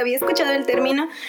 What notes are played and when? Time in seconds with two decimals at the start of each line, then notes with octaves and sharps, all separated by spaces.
0.22 F4 A#4 C#5
0.74 F4 C#5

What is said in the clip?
había escuchado el término,